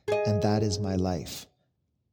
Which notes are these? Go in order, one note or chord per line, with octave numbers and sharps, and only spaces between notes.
G#4 D#5